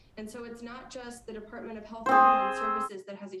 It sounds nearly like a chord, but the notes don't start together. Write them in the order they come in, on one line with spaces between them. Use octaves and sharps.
C5 C4 G#4